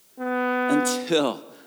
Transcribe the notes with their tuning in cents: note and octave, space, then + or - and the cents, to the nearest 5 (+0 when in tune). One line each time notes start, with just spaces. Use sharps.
B3 +20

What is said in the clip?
until